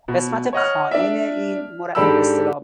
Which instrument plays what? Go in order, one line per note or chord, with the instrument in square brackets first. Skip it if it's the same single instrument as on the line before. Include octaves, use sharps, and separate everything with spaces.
[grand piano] B2
C#5 D#5 F#5 F6
D4 D5 E5
G#2 D4 G4 A4 B5 E6